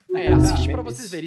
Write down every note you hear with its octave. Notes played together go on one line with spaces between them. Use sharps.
F#4
E1 E2 C3 D#4